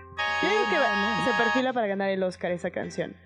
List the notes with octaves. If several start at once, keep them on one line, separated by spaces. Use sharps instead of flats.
C#5 D#5 G#5 A#5 G#6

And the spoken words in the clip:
Yo digo que no, va- no, no. se perfila para ganar el Oscar esa canción.